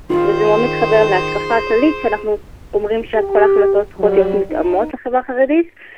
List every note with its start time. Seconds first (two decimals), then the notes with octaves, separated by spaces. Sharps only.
0.10 D#3 F4 G#4 C5
3.16 G4
3.99 F#3 G3
4.50 D#4